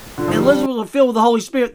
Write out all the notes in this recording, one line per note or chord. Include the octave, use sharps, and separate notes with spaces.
D3 F4
F3
G3 D#4
D4